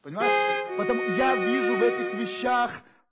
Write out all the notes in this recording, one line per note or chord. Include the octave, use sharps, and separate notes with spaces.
G#4 C5
F#4 D#5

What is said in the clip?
Понимаешь? Потому я вижу в этих вещах